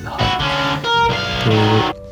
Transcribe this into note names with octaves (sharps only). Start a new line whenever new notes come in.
E4 F#4
D3 C#4
A#4
B1 F5
D#3 F#3